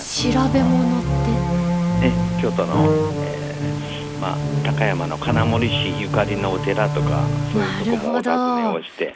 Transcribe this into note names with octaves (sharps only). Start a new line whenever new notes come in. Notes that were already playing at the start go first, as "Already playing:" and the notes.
C2 A#2 D3
F3
C#2 C#3
B1 A2
G#1 G2 D#3
D3
A#1 G#2 D3
D2 C#3
A1 G2 D#3
D3
A#1 A2 D3
A#1 A#2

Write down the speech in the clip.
調べ物って？え京都の、えーまあ、高山の金森市ゆかりのお寺とかそういうとこもお尋ねをして。